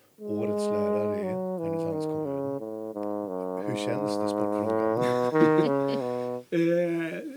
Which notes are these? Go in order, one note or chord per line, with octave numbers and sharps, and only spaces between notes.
G#3
F#3
E3
D#3
C#3
A2
G#2
F#2
G#2
A2
B2
D#3
C#3
B2